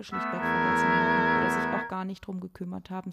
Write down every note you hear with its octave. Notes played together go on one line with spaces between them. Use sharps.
A3 B3 E5 E6
E2 A#4 G#6